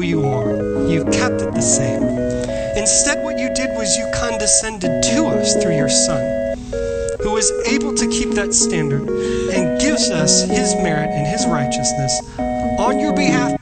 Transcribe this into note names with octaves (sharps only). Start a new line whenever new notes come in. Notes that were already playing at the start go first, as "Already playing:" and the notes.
F#2
G#2 G#4
F#5
E5
G#2 D#5
C#5
G#4 B4
F#2
G#2 A#4 C#5
A#2 E5
D#5
C#5 E5
B2 D#5
E5
B4 D#5
C#5 E5
B2 C#5 E5
A#3
G#3
G#3
B3
A#4 C#5
G#4 B4
A#4
A#3 G#4
A#3
A#3
A#3 G#4
G#3
F#4 A#4
A#3
C#5
B3 B4 D#5
A#3
E5
B4 D#5
F#3
G#3 D#5 F#5
B3
A#3
B3 D#5 F#5
A#3
G#3
F#3
D#3
C#3